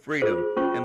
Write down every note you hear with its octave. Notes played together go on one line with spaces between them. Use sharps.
F4 G#4 C5
C#4 F4 C5 C#6